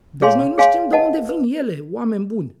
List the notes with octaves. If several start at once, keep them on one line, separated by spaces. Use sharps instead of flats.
G#4 C#5 F5 G#5 C6
G#4 C#5 F5 G#5 C6
B4 D#5 F#5 A5
B4